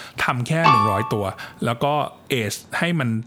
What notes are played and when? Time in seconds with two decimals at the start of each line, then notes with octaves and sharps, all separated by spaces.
0.64 A5 C#6 D6